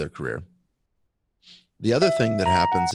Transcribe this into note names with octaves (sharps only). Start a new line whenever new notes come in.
E5
E5
A#5
F#5